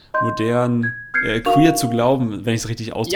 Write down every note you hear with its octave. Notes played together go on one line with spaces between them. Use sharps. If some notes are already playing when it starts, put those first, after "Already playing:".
D#5 C6 G6
G#6
F6 G6 G#6 C7 C#7
D4 F#4 A#4 F5 C#6 F7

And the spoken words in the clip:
modern äh, queer zu glauben, wenn ich es richtig ausdrücke.